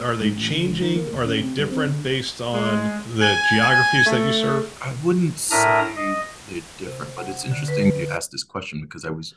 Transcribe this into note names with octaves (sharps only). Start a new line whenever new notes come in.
G#2
A1
D3
C#2
D#3
A#3
D#2
C#4
C3
G2
C4
D3
G#3
G#5
A3
A2 D4 A#4 E5 A#5 D#6
D#5
C3
F#5
D3
B4